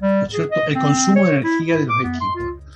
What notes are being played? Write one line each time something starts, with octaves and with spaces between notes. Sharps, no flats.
G3
G#4
D#5
C4
C#5
E4
E4
D6
B3
C6
F4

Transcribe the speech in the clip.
¿no es cierto?, el consumo de energía de los equipos.